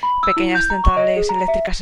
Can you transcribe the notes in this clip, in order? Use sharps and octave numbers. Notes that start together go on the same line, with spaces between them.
B5
E6
E4
G6
A#5
C#6
D#5
G#4
A#5
E5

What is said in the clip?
pequeñas centrales eléctricas